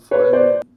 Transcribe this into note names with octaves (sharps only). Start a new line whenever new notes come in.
B4 C#5
C5 D5